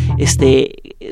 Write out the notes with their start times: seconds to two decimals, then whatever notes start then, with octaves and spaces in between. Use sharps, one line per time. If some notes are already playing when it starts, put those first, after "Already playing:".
Already playing: E2 B2
0.09 D3
0.24 E3
0.39 E3